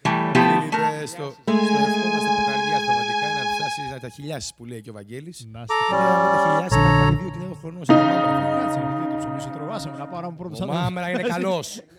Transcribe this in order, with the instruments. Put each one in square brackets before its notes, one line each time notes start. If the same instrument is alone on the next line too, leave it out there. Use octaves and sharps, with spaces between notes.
[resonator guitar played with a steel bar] E3 G3 A3
F3 A3 B3 E4 G4
A3 A#4
[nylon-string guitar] G#3 A3 [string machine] G#5
[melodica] A4 A#5 D6
G3 C#4 D5
[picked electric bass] A#1 D3 [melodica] A4 C#5 A#5
[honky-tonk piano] C#3 D#4